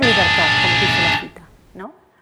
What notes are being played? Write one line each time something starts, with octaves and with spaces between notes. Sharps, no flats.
D4 G#4